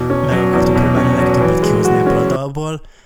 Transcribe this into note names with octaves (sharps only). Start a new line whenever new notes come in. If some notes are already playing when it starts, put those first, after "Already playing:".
Already playing: E2 B2
C#4
F#3
E2
B2
C#4
F#3
E3
G#3
F#4
C#4